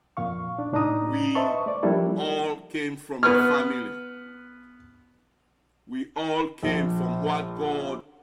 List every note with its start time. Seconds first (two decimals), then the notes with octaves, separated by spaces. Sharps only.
0.17 F2 A#2 F5 C#6
0.59 D4
0.72 C2 A2 D4 D#4 A#5 D#6
1.35 B4 C5 D#5 E5 A5 C#6
1.66 A3 D5
1.83 F3 G3 A#3 D4 E4 A4
3.23 B3 B4 F6
6.63 A#1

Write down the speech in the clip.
we all came from a family. We all came from what God,